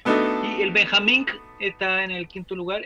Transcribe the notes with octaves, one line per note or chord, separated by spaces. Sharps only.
A3 B3 D4 D#4 F#4 A4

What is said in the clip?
Y el Benjamín está en el quinto lugar.